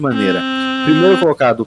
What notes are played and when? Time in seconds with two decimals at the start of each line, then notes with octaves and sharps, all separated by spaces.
0.12 C4